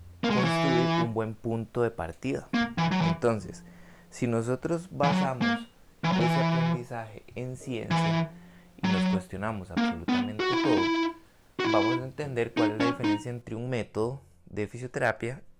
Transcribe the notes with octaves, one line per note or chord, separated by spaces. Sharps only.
A#3
G#3
F#3
E3
A#3
E3
F#3
E3
E3
F#3
A#3
E3
F#3
E3
E3
F#3
A#3
B3
F#4
E4
D#4
E4
F#4
E4
D#4
C#4
D#4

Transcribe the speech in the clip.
construir un buen punto de partida. Entonces, si nosotros basamos ese aprendizaje en ciencia y nos cuestionamos absolutamente todo, vamos a entender cuál es la diferencia entre un método de fisioterapia